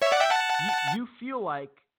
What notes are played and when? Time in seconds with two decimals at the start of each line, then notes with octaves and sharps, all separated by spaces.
0.02 C#5 E5
0.12 D5 F#5
0.21 E5 G5
0.31 F#5 A5